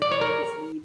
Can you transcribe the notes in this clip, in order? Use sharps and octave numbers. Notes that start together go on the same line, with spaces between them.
D5
C#5
A#4